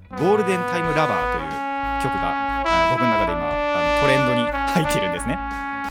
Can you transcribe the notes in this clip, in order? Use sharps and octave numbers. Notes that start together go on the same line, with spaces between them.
B3
C#4
E4
E4
D4
C#4
D4
C#4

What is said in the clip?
「ゴールデンタイムラバー」という曲が僕の中で今あのトレンドに入っているんですね。